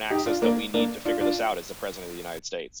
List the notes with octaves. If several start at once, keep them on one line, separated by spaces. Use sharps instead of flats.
D#4 G4
D4 F4
A#3 D4
A#3 D4
D4 F4
D4 F4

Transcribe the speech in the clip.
access that we need to figure this out is the president of the United States.